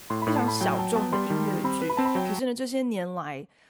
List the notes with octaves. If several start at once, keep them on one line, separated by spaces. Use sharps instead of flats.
A2 C6
A2 B5
A5
A2 B5
F#3 G5
F#3 A5
B3 A5
G3 C6
D#3
G3
C4 B5
B4
B5
C4 A5
B5
F#3 G5